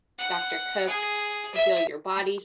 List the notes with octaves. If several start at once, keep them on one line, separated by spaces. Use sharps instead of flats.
F#5
G#4
E5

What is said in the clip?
Dr. Cook to heal your body.